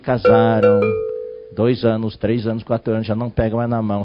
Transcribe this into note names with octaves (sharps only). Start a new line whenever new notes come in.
B4
B4
A4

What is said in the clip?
casaram, dois anos, três anos, quatro anos, já não pegam mais na mão,